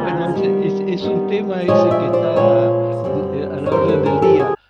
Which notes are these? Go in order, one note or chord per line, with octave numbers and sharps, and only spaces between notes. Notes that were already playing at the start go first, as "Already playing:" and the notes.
Already playing: D2 C#3 F3 G#3
D#3 G3 B3 D#4
D#3 G3 B3 D#4
A#2 F3 G#3 C#5 D#5
D5 E5
C5 D5
A#2 F3 G#3 B4 C#5
F#2 D3 G3 C4
C#5
F#2 D3 G3 C4 A#4 C5
A4 B4
G#4 A#4
G4 A4
D3 F#4 G#4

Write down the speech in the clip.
bueno, es, es, un tema ese que está eh, a la orden del día.